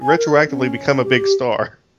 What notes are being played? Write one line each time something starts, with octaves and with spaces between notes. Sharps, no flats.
G#5
A#4
C#4
G4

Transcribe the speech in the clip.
retroactively become a big star."